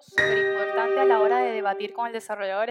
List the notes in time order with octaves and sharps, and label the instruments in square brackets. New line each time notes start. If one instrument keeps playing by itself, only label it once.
[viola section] G4 [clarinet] D#5 [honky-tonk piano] A#6